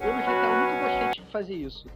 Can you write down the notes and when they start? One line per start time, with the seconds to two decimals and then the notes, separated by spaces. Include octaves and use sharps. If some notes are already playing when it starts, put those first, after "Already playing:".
Already playing: B2 F#3 C#4
0.27 F#4 B4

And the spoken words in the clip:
Eu no GTA eu nunca gostei de fazer isso.